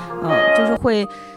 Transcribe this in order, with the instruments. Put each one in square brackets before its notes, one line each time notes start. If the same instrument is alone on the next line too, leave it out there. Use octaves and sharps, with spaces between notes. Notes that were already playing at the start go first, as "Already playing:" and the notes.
Already playing: [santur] F3 F4 G#4 F5
A#3
[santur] C#4 [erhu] D#5
[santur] F5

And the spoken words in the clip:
嗯，就是会。